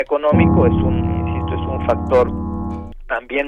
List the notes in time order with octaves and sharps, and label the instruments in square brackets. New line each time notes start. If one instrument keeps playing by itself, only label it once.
[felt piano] A#1 E2 G2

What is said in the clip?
económico es un, insisto, es un factor también